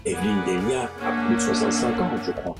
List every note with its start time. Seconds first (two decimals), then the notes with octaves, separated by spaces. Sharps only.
0.11 G#4 A#4 B4 D5 F#5
0.98 A#3 C#4 D4 A#4 E5 F#5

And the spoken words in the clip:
Evelyne Delia a plus de 65 ans, je crois.